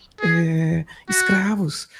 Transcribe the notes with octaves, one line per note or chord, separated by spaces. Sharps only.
G#4
F#4